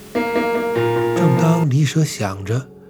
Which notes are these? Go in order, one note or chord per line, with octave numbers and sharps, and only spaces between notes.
A#3
A#3
A#3
A#2
A#2
F3
A#3